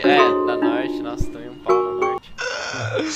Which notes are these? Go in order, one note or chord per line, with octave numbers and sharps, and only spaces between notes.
D4 F#4 C5 C#5
E4 F#4 G#4 A4 D#5 C6
D#5
D4 D#4 F4
F#4 A#4 G#5 C#6
G#4 G5 C#6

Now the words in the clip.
é, na Norte. Nossa, tomei um pau na Norte.